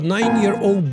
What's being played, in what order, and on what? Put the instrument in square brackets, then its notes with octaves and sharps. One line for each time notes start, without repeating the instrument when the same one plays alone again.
[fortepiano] A#2 F3 A#3 F4 G#5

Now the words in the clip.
nine year old